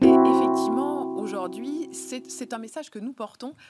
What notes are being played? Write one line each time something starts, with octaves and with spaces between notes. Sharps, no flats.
C4 E4 F#4